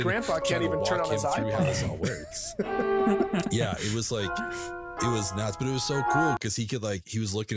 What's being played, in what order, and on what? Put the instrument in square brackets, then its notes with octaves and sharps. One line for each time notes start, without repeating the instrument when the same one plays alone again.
[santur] C#4
C#5
A3
C#5
[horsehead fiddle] A3 G4
[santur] F4 B4
E4 G#4 C6
A#4 G#5
F4 F#4 F5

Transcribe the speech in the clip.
My grandpa can't even turn on his iPod. through how this all works. yeah, it was like it was nuts, but it was so cool because he could like he was looking